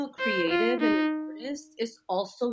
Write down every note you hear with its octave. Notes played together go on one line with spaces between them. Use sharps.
C5
F4
D#4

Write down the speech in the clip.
a creative and an artist is also